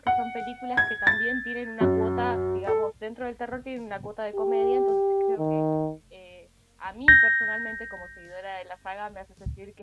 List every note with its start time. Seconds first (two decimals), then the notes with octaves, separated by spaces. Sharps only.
0.07 F#5
0.77 G#6
1.07 A6
1.81 F#2
2.67 A4
4.36 G4
5.38 D#3
7.08 G6 A#6